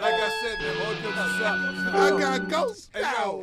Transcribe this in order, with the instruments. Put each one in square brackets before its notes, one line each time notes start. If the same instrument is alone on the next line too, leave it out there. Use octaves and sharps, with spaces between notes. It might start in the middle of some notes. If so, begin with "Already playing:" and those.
[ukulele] A4 F5 [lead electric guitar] A5 [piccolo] G#6
[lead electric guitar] D#3 F3 [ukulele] A4
[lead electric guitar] F#2 [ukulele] B4 [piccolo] F#6
[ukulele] C#4 D4 G4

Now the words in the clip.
Like I said, man, all jokes aside. I got ghost power.